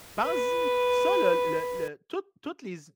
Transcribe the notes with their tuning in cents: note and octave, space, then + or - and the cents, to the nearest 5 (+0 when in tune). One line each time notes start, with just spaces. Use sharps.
B4 +0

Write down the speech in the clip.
pense-y. Ça, le, le- le- tout- toutes, les,